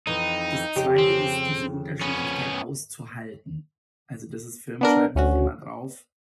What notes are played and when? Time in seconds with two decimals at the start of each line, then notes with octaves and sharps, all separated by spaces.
0.07 F2 E3 D#4
0.76 F2 C#3 G4
0.98 C4
2.01 B3 C#4
4.81 B3 D4 A#4
5.15 D2 C#4 F#4